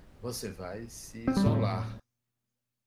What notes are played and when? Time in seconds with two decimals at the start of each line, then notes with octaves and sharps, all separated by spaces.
1.28 C4
1.37 G3
1.46 A2